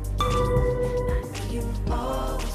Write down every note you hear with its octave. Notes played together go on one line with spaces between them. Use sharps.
C2 B2 B4 D6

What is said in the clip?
always